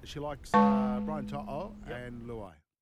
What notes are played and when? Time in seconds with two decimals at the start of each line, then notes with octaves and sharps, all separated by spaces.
0.54 G#3 B4 A5 C#6